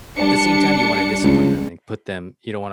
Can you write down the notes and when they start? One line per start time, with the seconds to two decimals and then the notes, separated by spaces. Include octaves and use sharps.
0.17 G3 D4 C#7
1.23 C#2